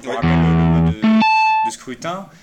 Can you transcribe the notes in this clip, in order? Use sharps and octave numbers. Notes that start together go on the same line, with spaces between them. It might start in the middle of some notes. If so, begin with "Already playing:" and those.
E2
A3
A5